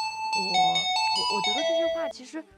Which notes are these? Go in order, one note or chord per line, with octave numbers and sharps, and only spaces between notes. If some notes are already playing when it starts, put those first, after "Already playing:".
Already playing: A5
A5
F#5
F#5
A5
B5
A5
F#5
E5